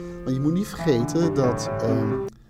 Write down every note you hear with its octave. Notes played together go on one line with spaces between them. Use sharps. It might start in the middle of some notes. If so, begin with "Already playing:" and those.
Already playing: F3
E3
D3
G2
A2
A2
C3
G3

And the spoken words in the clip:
Want je moet niet vergeten dat uh,